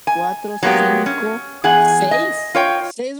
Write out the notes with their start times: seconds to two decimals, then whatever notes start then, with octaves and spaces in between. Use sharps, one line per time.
0.07 G#5
0.63 F#3 G#3 A#3 B3 G4
1.06 C#4
1.64 E2 G#4 F#5 G#5
2.11 D#5
2.55 F4 C#5 G5